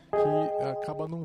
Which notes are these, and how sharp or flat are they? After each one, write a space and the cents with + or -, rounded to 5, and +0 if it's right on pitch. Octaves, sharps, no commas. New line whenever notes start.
G#4 +0 D#5 -10 G5 +0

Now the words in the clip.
que acaba não